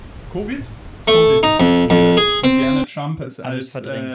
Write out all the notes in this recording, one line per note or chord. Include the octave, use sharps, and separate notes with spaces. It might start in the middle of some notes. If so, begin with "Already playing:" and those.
A3
D#4
F2
F2
G#4
C4